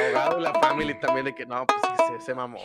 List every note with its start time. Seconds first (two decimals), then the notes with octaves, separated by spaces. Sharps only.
0.15 D#4
0.26 E4
0.31 F#4
0.46 F#4
0.54 E4
0.63 D#4
0.70 E4
1.08 E4
1.69 G#4
1.83 F#4
1.99 E4